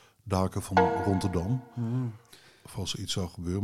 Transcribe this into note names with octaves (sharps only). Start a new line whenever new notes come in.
A#3 E4 A5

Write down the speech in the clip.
daken van Rotterdam. Mm. Of als er iets zou gebeuren.